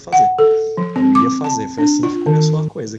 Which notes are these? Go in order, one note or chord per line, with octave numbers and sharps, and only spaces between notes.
F#5
A4
F3
C4
D6
A5
D4
F4
D#3